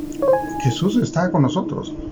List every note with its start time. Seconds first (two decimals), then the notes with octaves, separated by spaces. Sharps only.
0.22 C#5
0.28 C5
0.33 G#5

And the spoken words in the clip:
Jesús está con nosotros.